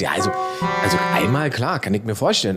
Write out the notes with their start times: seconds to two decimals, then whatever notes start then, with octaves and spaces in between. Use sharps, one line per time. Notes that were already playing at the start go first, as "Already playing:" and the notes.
0.17 F#4 C5
0.62 F3 G3 B5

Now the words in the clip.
ja, also, also einmal, klar, kann ich mir vorstellen.